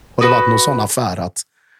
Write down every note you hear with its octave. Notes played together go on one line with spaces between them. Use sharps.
F#4 B4 D#6